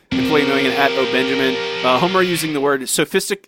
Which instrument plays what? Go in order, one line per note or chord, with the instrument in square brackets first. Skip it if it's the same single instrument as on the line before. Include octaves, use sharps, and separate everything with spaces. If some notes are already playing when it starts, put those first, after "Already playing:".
[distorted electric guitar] F3 D4 [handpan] C4 [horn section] G4 A#4